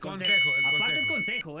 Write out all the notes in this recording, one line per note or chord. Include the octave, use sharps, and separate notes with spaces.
C#7 F#7